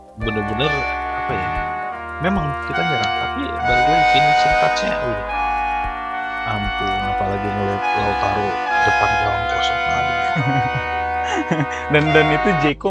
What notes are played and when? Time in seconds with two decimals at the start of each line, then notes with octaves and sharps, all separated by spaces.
0.21 G#3 D4 F#4 D5
0.63 D5
1.90 A#3 F4
2.75 F#5
3.59 G#3 B3 D#4 F#5
5.28 A#3 D4 F#4 G#5
6.13 F#5
6.97 B3 D4 F4
7.83 G#5
8.67 B3 F4 G#5
9.51 F#5
10.36 B3 D#4 F#4
12.05 G#3 D#4 F#4 F5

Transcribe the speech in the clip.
bener-bener apa ya? memang kita nyerang tapi balik lagi finishing touchnya uh ampun apalagi ngelihat Lautaro depan gawang kosong aduh dan dan itu Jeko